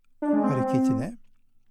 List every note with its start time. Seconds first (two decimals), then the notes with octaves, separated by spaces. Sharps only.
0.22 D4
0.33 G#3
0.44 C4